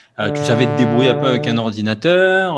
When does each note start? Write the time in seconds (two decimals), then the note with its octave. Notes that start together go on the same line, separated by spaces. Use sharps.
0.21 D3